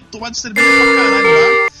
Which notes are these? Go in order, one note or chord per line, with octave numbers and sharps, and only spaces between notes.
C#4 A#4 B4 D6 A6 C7
G4 A#4